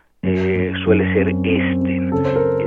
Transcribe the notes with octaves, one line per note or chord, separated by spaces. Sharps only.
F#2
F#2
F#2
C4
C4
C4
C#3 A4
C5
A#4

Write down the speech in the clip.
eh, suele ser este.